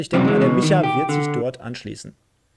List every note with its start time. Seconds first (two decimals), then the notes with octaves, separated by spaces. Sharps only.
0.13 F#2 C3 E3 F3 G3 C4
0.25 E3 G#3
0.41 B2
0.62 D#3
0.83 G4
1.09 D3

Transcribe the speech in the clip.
Ich denke mal, der Micha wird sich dort anschließen.